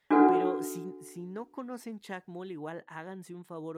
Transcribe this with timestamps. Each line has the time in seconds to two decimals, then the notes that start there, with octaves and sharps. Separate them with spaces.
0.10 D4 F#4 A4 B4 F#5